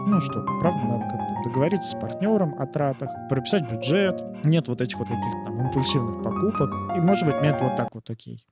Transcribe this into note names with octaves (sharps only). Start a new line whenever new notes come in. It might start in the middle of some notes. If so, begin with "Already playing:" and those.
Already playing: C3 G3 C#6
C#3 D#6
G3 D#6
G3 C6
G#2 G#5
G#2 G#5
G#2 G5
G3 G#5
F3 A#5
A#2 A#5
F3 G5
A#2 C#5
F3 D#5
F3 G5
F3
F3
A#2
F3
F5
A#2 G5
A#2 G5
F3 F5
A#2 C#5
C5
F3 C#5
A#2 D#5
G3
G3
G3
G3
G2 G#5
G2 G#5
A#5
F3 G#5
F3
G5
F2 G#5
A#5
G3
C#6
F2
G3
C#6
G2 D#6
G2 D#6
G2 C#6
F3 F5
A#2 F5
A#2 C#5
D#5
A#2 F5
G5
G3 G#5